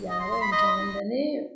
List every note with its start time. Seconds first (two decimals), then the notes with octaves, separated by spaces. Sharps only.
0.10 D#5
0.20 C6
0.31 C6
0.41 B5
0.52 D#5